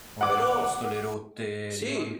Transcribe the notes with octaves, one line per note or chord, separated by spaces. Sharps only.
F#5 D6